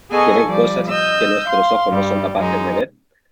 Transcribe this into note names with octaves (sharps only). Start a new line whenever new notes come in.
B3 G#4 A4 D#5 G#5 C#6
F3 G3 D5
D#5 E6 G6
F5 C6
G2 G3
F#2 G#3 D#4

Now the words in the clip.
que ven cosas que nuestros ojos no son capaces de ver,